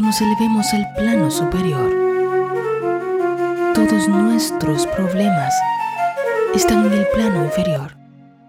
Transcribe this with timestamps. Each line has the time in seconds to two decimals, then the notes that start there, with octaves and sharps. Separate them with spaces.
0.03 A5
0.21 A#5
0.39 A5
0.58 F#5
0.95 C#5
1.14 D#4
1.33 F4
1.52 F#4
1.70 F#4
2.55 A#4
2.63 A4
2.81 F4
3.00 F#4
3.19 F4
3.37 F4
3.56 F4
3.74 D#4
4.12 F4
4.30 D#4
4.49 F4
4.61 D#4
4.74 F4
4.86 D#5
4.95 C#5
5.05 C5
5.13 D#5
5.23 F5
5.41 F#5
5.60 A#5
5.79 A5
5.97 F5
6.16 C#5
6.25 A#4
6.34 A4
6.47 F#4
6.59 F4
6.72 F4
6.83 C5
6.90 C#5
7.09 C5
7.21 A#4
7.34 F4
7.46 D#5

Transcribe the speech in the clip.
nos elevemos al plano superior todos nuestros problemas están en el plano inferior